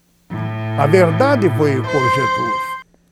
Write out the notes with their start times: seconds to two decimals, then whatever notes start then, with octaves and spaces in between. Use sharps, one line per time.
0.30 A2
1.87 C5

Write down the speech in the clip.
a verdade veio por Jesus.